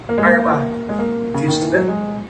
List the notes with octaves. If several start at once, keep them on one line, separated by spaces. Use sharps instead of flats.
A#3
G#3
A#3
G#3
A#3
C#3
D#3
E3
F#3
G#3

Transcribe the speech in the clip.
armar o texto, né?